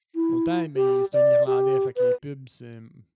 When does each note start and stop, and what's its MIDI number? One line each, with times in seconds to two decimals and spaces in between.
0.15 0.62 64
0.76 1.05 67
1.13 1.43 74
1.47 1.86 67
1.97 2.12 71